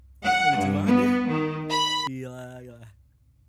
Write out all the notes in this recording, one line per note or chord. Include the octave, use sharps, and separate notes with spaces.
F#5
G2
B3
D#3
B5